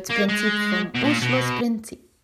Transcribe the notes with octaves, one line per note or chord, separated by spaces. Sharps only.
A#3
G#3
B2
A#2
B2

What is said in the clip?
das Prinzip vom Ausschlussprinzip,